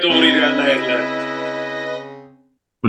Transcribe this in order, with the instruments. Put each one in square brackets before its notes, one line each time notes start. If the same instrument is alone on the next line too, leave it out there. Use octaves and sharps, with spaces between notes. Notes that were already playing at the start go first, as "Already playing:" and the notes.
[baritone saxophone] C#3 [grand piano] C4 [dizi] E4 [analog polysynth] B4 D#5 A#6